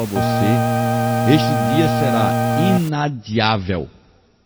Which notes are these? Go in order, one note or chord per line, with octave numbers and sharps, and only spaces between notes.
A#2 D#5 G5